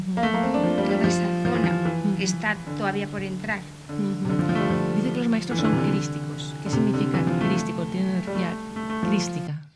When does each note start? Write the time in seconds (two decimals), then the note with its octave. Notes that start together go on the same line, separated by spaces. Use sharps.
0.17 A#3
0.23 A3
0.34 A#3
0.43 C4
0.54 D4
0.64 F3
0.78 G3
0.91 G3
1.04 F3
1.45 F3
1.55 E3
1.64 F3
1.85 E3
2.67 D3
3.89 D3
4.25 C3
4.29 D3
4.39 F3
4.49 F3
4.55 A3
4.59 G3
4.70 F3
5.51 E3
5.59 D3
5.64 E3
5.73 C3
5.78 D3
6.66 D3
6.73 C3
6.94 D3
7.14 E3
7.27 F3
7.41 A3
8.27 G3
8.35 A3
8.76 A3
8.90 A3
9.03 F3